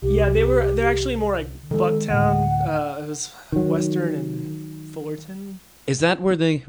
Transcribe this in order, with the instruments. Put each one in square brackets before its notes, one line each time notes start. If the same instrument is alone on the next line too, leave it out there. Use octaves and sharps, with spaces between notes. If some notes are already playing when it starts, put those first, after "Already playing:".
[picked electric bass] C2 [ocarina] G4
[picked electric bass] D#3 G#3 [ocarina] A4
[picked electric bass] D2 A2 [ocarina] F#5
[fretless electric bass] D#3 F#3